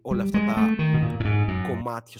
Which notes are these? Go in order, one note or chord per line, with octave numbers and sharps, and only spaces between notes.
G3
G#3
A3
D#3
B2
A#2
A2
G#2
F#2